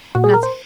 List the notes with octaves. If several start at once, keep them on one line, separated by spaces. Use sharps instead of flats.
A#2 F#4
G#4
A#4
C5